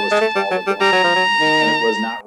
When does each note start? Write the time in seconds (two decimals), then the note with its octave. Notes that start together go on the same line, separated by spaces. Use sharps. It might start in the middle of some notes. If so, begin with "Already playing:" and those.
Already playing: A5
0.11 G#3
0.21 A3
0.35 G3
0.51 F#3
0.67 G3
0.80 G3 A#5
0.92 F#3
1.04 F3
1.15 F#3
1.40 D#3